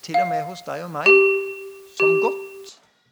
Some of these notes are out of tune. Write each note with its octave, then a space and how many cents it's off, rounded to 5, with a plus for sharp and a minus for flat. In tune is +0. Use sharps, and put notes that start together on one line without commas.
F5 +10
G4 -5
G4 -5